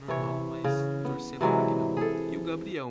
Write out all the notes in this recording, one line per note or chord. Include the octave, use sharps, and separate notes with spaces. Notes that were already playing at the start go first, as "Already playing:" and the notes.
C3 E3 C#5
C#3
B3
C3 E3 F#3 G#3
G#4 A4